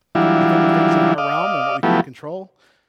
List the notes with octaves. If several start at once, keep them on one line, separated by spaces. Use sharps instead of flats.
E3 F#3 G3 D4 E4 F4
D5 D#5 F5
F3 F#3 A3 B3 E4 G4